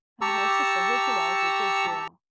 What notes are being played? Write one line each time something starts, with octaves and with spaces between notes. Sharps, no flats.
G4 A5 A#5 C#6 E6